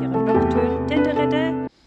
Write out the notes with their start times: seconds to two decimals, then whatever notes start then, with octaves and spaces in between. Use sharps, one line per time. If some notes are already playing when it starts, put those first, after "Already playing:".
Already playing: C2
0.14 A3 A4
0.29 A4
0.34 E2 G4
0.55 B3 A4
0.75 C3
0.96 D4 B4
1.16 C3 A4